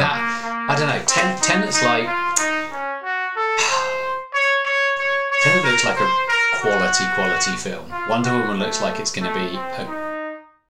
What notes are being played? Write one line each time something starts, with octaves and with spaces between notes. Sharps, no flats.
A#3
A#3
C4
D#4
D#4
F4
D#4
C#4
F#4
A4
C5
C#5
C#5
C#5
C#5
A#4
C5
A#4
F#4
F4
F#4
A3
A3
C4
D#4